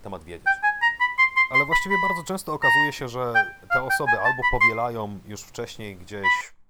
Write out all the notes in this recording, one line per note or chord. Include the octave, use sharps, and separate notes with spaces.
G5
G#5
A#5
B5
C6
C6
C6
B5
B5
A#5
G5
F5
G5
G#5
A5
B5
C6
B5